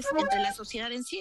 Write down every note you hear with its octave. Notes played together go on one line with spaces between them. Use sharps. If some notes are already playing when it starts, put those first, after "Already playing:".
C#5
D#4
C#5
G5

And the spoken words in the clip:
entre la sociedad en sí.